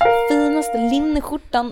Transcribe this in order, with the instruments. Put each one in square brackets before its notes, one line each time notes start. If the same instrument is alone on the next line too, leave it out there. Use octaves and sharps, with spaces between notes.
[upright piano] A#4 F5